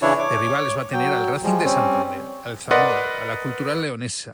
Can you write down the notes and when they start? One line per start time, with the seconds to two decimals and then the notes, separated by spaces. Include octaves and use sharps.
0.02 C#3 E3 D4 E4 C#5
0.19 C#5 D6
0.93 F#3 G5
1.43 F3 G3 G#3
1.64 G3 C4 C#4
2.71 A#4 B4 D5 D#5 F#5 C6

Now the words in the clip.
de rivales va a tener al Racing de Santander, al Zamora, a la Cultural Leonesa,